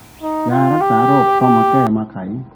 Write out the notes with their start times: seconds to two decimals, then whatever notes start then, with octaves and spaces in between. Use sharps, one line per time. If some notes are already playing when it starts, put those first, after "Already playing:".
0.22 D#4
0.51 F4
0.81 G4
1.40 G4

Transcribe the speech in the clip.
ยารักษาโรคต้องมาแก้มาไข